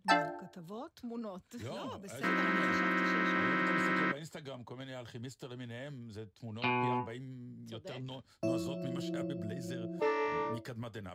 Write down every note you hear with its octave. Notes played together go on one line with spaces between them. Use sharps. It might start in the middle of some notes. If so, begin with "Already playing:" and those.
D4 F4 A4 E5 G5 A5
F#3 C4 D#4 E4
B2
F3 E4 C#5 E5
D4 A4 D5 A#5